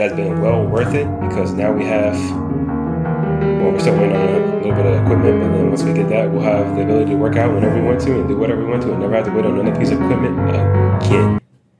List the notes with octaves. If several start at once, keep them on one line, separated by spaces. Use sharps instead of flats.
E3
E3
G#1
G#1
G2
F#1
F#3
C#3
C#3
F#3
F#2
C#3
D#2
C#3
D#2
E3
D#2
G3
G3
G3
E3
G3
G3
G#3
G#3
G#1
G#1
F#2
G#3
E3
C#3
E3
G3
E3
C#3
G2
D3
G2
D3
G#1
G2
E2
C#3
F1
C#3
C#3
F1
B2
F#3
F#3
F#3
B2
E2
C#3
F#3
C#3
G1
G1
F#3
G#1
G#2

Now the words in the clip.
has been well worth it because now we have well we're still waiting on a little bit of equipment but then once we get that we'll have the ability to work out whenever we want to and do whatever we want to and never have to wait on another piece of equipment again.